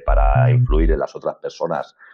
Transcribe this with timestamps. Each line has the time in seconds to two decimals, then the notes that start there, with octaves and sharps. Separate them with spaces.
0.08 F1
0.35 B2
0.69 F#1